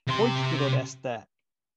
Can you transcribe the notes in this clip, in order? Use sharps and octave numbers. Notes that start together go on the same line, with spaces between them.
C3 C6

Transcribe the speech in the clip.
Hogy tudod ezt te